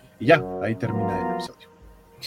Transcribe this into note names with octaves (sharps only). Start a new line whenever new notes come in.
F#2
F3 F#3 A#3 B3 F4 A#5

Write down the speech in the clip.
Y ya, ahí termina el episodio.